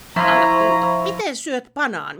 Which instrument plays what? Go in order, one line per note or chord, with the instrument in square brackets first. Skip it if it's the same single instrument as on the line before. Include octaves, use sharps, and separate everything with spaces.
[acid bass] F3 [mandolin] E4 F4 [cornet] A#5 [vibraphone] B5 C#6